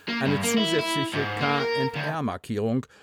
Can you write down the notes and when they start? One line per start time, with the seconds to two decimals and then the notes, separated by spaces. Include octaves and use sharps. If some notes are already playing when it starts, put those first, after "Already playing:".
0.09 A#3
0.27 G2
0.43 A#3
0.58 E4
0.79 E4
1.14 G#2
1.41 A#3
1.60 A#4
1.96 D2